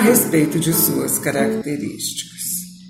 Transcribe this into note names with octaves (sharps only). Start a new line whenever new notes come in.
G#2 C#3 F#3 A3 E4
G#2 F#3 A3 E4
A2 F#3 A3 C#4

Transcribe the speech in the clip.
respeito de suas características.